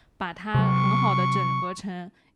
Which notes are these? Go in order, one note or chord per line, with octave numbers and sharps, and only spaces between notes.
C3 F#3 C#6